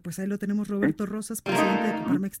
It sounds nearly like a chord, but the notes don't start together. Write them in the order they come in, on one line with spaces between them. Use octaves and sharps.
G3 F4 A#3 A3 D#4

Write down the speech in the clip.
pues ahí lo tenemos Roberto Rosas, presidente de Coparmex